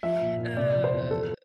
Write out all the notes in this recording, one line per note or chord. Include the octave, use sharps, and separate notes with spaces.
F3 E5
A#2
A#2
C3 D5
F3
C5
E2
F3 A4